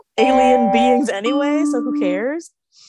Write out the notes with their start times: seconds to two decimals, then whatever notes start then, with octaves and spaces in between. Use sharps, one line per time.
0.18 B3 D5 G5
1.26 D4